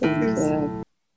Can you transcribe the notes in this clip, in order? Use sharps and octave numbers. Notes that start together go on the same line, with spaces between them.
C#2 A2
B2 F#3
C#2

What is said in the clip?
Und äh,